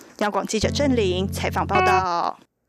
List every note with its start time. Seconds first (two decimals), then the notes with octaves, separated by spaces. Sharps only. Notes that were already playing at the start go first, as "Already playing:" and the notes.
0.63 F2 C#3 A3
1.75 F#4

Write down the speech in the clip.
央广记者郑玲采访报道。